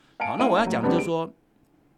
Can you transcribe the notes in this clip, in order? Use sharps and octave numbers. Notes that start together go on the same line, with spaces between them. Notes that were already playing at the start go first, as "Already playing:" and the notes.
F5 G#5 A5 C#7 D7
A3 C#4 E4 F5 D7 D#7
A2 F#3
F2 C3 G3 B3 C4 D4
G#3 D7